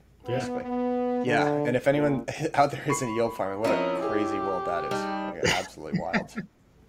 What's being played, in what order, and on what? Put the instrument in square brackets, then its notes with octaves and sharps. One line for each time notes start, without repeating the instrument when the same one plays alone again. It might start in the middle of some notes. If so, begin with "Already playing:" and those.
[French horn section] B3
B3
D3
A#2
[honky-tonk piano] B5 C#6 C7
[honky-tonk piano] F3 C4 C#4 [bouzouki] E4 C#5 D#5 [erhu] A#4
[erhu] G4 [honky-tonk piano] G#4
[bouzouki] G3 D4 D#4